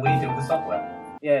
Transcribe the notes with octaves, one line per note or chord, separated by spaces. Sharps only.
F2 D#3 A#3 D#4 G5
A5
G5
F5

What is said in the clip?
We deal with the software. yeah.